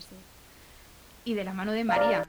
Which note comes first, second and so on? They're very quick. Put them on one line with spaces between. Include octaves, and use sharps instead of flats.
F5 A#5 D5